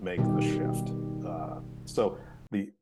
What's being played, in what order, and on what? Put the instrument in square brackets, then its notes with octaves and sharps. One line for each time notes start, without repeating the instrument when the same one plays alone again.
[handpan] B2 D#3 G3 G4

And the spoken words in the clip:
make the shift. Uh, so the,